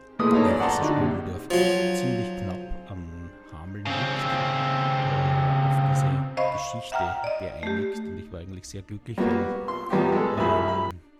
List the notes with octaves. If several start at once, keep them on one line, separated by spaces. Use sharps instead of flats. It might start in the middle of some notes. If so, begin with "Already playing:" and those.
A#2 G#3 A3 E4 B4 D#6
A#3 B3 D#4 A4 C#5
F#2 D5
D5 F#5 A5 A#5 C6 C#6
D3 D#4 F#4
A#1 C3
F3 F#3
C#3 C4
C5 D#5 F5 B5 C#6
E5 F#5 G5 A#5 F6
D5 D#5
A3 G4
G3 A#3 B3 F#4
C6
E2 G3 B3 F#4 G4
G#3 A4
C2 F#2 F3 G#4 B5
B5